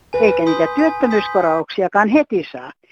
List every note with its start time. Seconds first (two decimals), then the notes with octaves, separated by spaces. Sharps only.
0.13 B4 G#5
0.46 C6 D#6 G6 B6
0.78 G#5
1.11 C6 D#6 G6 B6
1.43 G#5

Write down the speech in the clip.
Eikä niitä työttömyyskorauksiakaan heti saa.